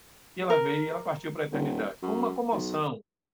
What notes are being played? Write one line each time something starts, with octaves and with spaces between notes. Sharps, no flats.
A#4
D#1
F#2
B1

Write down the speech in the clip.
e ela veio e ela partiu para a eternidade. Foi uma comoção,